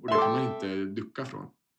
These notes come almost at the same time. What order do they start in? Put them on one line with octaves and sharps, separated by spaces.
E5 C6 A4 D6 G5